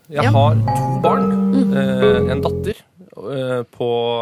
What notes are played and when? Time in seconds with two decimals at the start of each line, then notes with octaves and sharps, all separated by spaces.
0.17 F#1 A2
0.68 C3 G#5
1.04 G3 A4 A#4
2.02 F1 G#4